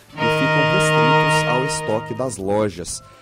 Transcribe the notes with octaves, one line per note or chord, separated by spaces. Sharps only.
D#3 A#4 D#5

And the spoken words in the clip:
e ficam restritos ao estoque das lojas.